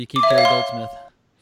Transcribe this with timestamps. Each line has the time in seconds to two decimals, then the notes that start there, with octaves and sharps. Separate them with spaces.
0.16 D6
0.23 E5
0.31 C#5
0.38 F5
0.45 C6